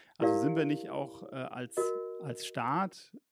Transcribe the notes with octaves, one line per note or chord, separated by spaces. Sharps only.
E4 G4 A#4 D5 F5
F#4 A#4 D#5